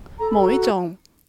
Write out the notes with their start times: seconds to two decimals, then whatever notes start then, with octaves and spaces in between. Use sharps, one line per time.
0.19 A4 A#5
0.30 B5
0.39 F#4 A#5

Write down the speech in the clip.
某一种